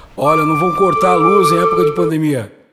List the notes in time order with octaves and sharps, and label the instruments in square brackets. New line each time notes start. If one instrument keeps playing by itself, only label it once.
[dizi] D6
[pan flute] A4